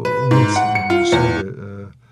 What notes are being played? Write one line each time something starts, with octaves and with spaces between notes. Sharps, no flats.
B4
G#2
F#5
C#7
F4
E2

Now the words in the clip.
unuci između sebe, e,